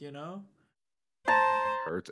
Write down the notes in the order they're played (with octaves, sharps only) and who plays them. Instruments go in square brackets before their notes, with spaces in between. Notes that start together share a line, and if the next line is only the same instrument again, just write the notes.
[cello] C5 [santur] A5 A#5